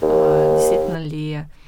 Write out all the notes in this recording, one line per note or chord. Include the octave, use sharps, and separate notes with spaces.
D#2